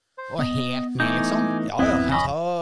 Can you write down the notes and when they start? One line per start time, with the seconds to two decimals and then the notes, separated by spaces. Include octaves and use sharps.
0.18 C5
0.39 B3 D#5
1.00 E3 A3 D#4 G#5 D6 G6
1.79 G#1 F2 B3 C4 E4 D#5
2.12 C#4 D#5 B5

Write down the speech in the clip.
Og helt ned, liksom? Ja ja, Ja. ta